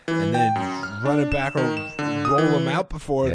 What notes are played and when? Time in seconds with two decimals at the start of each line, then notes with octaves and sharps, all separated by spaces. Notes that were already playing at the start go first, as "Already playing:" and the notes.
0.08 E3
0.34 G5
0.56 F#2
0.83 F6
1.05 D4
1.32 E7
1.57 D#3
1.77 E7
1.99 D3
2.25 D#6
2.38 E3